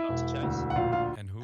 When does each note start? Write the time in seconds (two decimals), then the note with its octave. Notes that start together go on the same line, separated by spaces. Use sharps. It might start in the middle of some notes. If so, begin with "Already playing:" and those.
Already playing: E4 E5
0.09 E1
0.43 D2
0.70 F#5
0.75 A#1 F4 F5
0.92 F4 F5